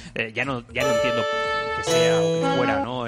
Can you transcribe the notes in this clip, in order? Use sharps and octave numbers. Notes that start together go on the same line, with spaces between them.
A4 D5
E3 E5
C#4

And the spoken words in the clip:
Eh, ya, no, ya no entiendo que sea o que fuera, ¿no?